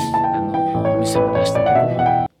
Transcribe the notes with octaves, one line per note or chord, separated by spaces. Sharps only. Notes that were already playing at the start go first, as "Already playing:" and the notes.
Already playing: F#1 E2 E3 A5
E3 A5
G5
E3
E3 G5
A1
C#5
E3
A1 B4
B4
A1 C#5
A1 D5
F#5
B2 E5
E2 F#5
G5